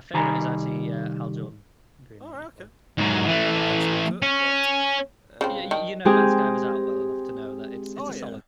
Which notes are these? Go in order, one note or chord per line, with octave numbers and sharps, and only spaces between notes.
C2 D#3 G3 G#5 A#5 B5
G#2 F#3
E3 A3
C#4
C#3 F3 C4
D#3 D4
G#3 C4 G4 G#4